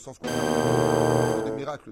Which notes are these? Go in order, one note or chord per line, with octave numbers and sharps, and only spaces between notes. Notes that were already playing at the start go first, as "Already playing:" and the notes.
D#2 B2 G6
A2